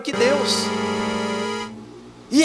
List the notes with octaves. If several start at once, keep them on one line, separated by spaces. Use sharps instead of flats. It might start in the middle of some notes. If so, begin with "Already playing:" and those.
G#2 G3 A3 G#4 A#4 B5